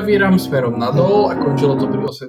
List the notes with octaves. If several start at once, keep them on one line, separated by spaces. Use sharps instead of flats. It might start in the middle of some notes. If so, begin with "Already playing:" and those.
Already playing: F1
F2 C3 F#3
C2
A#2 F#3 A#3
G#2
F3 C4 F#4 C#5
F2
D#3 A#3 C#4 F#4
C2
C3 D#3 G#3 D#4